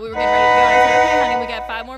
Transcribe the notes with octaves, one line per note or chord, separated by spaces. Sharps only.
D#4 B4 F#5